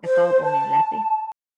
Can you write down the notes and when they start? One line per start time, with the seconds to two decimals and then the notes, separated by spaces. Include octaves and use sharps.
0.05 C5
0.43 A5